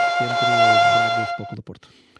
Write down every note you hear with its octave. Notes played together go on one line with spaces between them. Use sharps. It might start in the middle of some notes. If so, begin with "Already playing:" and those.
Already playing: F5
F5